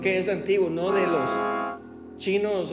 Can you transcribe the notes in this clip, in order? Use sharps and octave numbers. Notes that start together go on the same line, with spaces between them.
G#3 C4 E4 G#4 F5 C#6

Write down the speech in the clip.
que es antiguo, no de los chinos